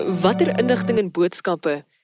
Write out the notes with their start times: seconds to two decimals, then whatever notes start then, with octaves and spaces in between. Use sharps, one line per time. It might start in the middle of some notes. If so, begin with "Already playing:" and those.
Already playing: A2 F#3 D5 F#5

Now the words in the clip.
watter inligting en boodskappe